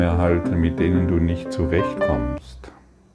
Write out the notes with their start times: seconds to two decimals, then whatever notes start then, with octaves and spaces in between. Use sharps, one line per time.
0.11 D3
0.27 D4
0.44 C3
0.62 C3
0.78 G3
0.95 C3
1.11 C3
1.29 C4
1.45 C4
1.62 C3
1.78 D4 C5
1.96 G3 D5
2.12 D4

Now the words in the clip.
erhalten, mit denen du nicht zurechtkommst.